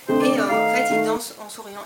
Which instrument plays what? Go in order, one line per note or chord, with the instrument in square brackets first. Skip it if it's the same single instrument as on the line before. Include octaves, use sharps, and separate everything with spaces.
[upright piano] F1 F2 D3 A3 C4 [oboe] C5
[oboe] D5
D5
[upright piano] D#3 A3 D#4 [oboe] F5
[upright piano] D#3 A3 D#4